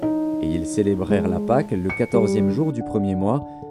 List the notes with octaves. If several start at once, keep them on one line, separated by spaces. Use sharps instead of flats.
D#4
G#3
C#7
G3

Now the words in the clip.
Et ils célébrèrent la Pâque le quatorzième jour du premier mois,